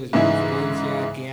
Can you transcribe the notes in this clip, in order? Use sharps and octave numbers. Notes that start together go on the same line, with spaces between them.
G#2 C#3 E3 D#4 E4 G#4